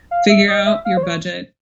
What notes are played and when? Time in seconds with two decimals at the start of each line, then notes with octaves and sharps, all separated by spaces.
0.11 F5
0.29 E5
0.48 D#5
0.66 E5
0.85 F5
0.97 C5
1.03 C#5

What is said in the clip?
Figure out your budget,